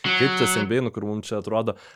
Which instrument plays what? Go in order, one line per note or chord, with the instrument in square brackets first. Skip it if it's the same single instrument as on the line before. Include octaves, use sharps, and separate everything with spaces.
[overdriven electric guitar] F#3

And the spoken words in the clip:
kaip tas NBA, nu, kur mums čia atrodo,